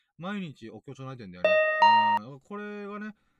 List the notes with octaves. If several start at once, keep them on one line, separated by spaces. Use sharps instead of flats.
D#5
A#5